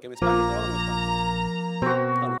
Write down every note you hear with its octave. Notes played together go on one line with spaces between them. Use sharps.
A#1 F3 A#3 A#5
B2 C4 F#4